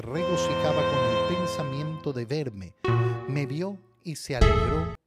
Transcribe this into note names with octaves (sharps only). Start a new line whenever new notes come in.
E2 G#2 C5
A#2 F#4
E2 A2 G#4 A4 E5